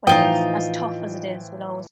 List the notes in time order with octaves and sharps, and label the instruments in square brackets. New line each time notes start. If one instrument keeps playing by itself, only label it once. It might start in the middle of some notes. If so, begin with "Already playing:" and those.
[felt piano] A2 E3 F3 [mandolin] D#4 F4 D#5 [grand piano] G5